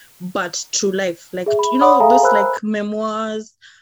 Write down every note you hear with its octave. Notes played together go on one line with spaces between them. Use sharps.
G#4 E5
B5
C#5 F#5 B5 C6 D#6
G#4 A4 E5 F5 G#5 A#5
A#4 C5 A#5 B5 E6 F#6